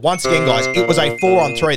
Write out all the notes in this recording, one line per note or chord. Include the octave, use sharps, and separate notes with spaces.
C#7
C3 C7
C7
A#2
A#2
A#2
D#7
A#2 E7
D#7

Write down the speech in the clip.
Once again, guys, it was a four on three.